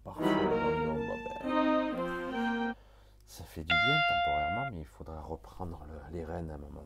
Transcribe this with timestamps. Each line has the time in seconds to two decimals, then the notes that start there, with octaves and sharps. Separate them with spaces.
0.19 D#3 E3 F#3 G3 B5
0.50 A#3 A#4
0.97 A5
1.44 C4 D#4 D#5
1.95 F3 C4 C5
2.31 A#3 C4 G5
3.71 F5